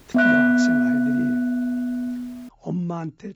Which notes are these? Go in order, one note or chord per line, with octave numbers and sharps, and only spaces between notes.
B3 E5 F#6